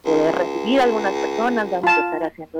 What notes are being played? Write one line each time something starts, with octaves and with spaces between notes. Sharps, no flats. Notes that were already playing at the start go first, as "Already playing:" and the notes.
C#2
F4 A5